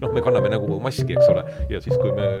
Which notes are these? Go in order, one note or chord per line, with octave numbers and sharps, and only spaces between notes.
A4
A#4
B4
C3 C5
D#3
C3
D5
D#3 C#5
C2
C3 B4
C5
C#5
A2 D5